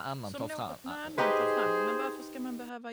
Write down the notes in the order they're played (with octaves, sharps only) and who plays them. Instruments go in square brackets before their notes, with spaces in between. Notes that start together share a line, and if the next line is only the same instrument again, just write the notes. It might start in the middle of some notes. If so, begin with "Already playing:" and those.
[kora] D#4 G4 B4 [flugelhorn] G#4 [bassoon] C5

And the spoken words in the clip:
annan som tar fram? Som någon annan tar fram, ja. Men varför ska man behöva